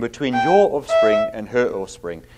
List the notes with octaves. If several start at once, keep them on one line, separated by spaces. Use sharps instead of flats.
G5
E5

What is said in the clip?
between your offspring and her offspring.